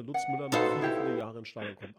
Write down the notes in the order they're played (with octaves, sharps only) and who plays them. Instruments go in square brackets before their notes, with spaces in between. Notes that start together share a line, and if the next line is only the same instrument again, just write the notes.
[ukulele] F#5
[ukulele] D#4 F#4 F5 [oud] A4 B4 C5
[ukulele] E4 G4 G5